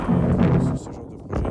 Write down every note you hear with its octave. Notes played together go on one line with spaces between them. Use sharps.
F2 C3 E3
F#1
F2 C3 E3